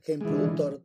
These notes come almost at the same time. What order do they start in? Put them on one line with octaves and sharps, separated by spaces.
G#3 E3 D3